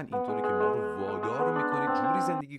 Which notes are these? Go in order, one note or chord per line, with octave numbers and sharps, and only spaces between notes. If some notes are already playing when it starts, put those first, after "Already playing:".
B3
G#3
G#3
G#3
G#3
G#3
B3
D4
D4
C4
C4